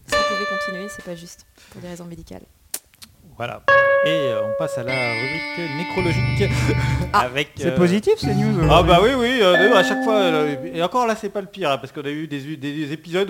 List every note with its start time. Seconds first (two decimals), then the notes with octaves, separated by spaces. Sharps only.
0.12 D5
3.68 C#5
4.88 D4 C7 C#7
5.98 G#1 D2 B2 D7
8.22 F2 C#3 F#5
8.62 A#1 G#2 D#3 B4 G#5 C#6
8.76 A#1 G#2
9.54 C4 D#5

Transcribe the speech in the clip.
S'il pouvait continuer, c'est pas juste pour des raisons médicales. Voilà. Et euh, on passe à la rubrique nécrologique Ah, avec. C'est euh, positif ces news Ah bah oui oui euh, à chaque fois euh, et encore là c'est pas le pire hein, parce qu'on a eu des, des- des épisodes